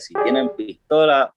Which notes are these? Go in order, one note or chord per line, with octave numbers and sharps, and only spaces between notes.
G4 G#4 D5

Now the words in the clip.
si tienen pistola.